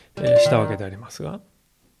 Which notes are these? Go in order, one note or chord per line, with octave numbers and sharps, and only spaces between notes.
G3
D4
F4
D#3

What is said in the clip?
えー、したわけでありますが。